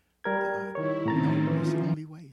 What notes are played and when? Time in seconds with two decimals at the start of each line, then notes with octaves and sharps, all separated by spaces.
0.24 G3 A#4 G#6
0.75 D#3 E4 C#5
1.06 A2 D#3 C4 C#4 A#5 A6
1.47 E3 F3